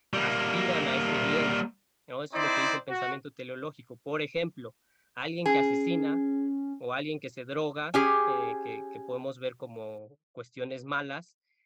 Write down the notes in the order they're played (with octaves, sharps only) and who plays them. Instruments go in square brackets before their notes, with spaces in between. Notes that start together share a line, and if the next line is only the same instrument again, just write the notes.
[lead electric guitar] G3 A#3
[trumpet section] C4 D#4 E4 C5 D5
F#4
[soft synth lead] C#4 [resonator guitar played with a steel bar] G#4
[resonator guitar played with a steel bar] C#4 G4 G#4